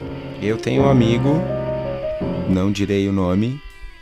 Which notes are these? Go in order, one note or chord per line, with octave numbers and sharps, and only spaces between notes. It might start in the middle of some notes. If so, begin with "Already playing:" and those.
Already playing: F1 F2 C#3 A#4
F4
F#4
C2 C3 F3 G#3 G#4
C5
C#5
D#5
D#5
C#5
D#5
F#1 F2 C3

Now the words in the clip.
Eu tenho um amigo, não direi o nome.